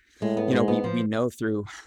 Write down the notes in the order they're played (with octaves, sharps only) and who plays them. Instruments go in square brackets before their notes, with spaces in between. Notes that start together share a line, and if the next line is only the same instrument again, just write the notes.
[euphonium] A2 [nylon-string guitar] G#3
[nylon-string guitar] B3
[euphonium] G#2 [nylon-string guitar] G#3
[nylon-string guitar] B3
F3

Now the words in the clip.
you know, we, we know through